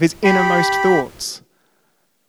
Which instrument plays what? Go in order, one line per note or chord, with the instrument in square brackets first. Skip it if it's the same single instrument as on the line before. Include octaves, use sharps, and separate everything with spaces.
[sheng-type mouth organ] G4 B5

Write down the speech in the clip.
his innermost thoughts.